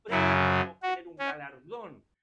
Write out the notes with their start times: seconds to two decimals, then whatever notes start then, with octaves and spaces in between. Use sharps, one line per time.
0.10 F#2 C#3 F#3 E4
0.82 F#4
1.19 C#4